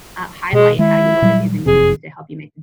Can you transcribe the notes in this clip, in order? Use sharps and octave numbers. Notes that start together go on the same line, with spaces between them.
B2 G#3
D#3 G#3 E4
A#2 F#3 G3
F#1 F2 C3 G#4